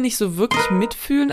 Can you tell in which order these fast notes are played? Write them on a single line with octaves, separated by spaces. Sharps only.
C6 D#5 A#4 B4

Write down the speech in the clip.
nicht so wirklich mitfühlen.